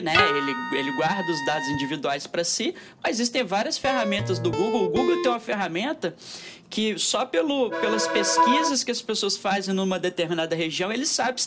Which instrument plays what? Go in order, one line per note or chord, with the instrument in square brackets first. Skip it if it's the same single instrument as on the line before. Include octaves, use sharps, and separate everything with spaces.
[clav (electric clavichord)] G#4 E5 [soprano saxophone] A#5 [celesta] D#6 F#6 C#7
[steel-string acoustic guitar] C#5
A#2
A4
F4
[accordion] E4 B4 C#5
[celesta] B5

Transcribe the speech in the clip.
né? Ele, ele guarda os dados individuais para si, mas existem várias ferramentas do Google. O Google tem uma ferramenta que só pelo, pelas pesquisas que as pessoas fazem numa determinada região, ele sabe se